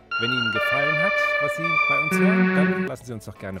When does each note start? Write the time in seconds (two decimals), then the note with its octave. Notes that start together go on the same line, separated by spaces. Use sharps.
0.11 F6
0.56 D5
1.64 D6
2.11 F#3